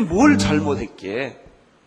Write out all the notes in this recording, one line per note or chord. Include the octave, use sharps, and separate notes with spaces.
G2 G3 A3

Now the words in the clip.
뭘 잘못했기에